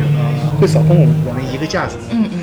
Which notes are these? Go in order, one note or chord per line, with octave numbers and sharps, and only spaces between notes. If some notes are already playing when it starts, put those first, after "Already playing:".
Already playing: D3
D#3
D3
D#3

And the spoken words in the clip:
呃，会扫空我们我们一个架子的